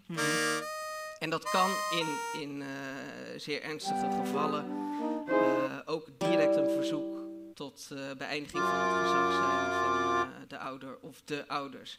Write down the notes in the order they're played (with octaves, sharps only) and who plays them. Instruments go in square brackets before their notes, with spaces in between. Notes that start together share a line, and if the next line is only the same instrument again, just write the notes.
[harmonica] D#3 A#3 D5
D#5
D#5 C6
A#4
[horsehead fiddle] G3 B3 [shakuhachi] G5
[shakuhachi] G#4
D4
[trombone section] A#3 D#4
[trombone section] C4 E4 G#4 [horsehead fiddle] D#4 C5
[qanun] G3 E4
[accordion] F#2 F4 D6